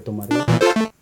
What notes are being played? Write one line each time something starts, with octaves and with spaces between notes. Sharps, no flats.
D4
A#2 E3
F4 A4 C5
A3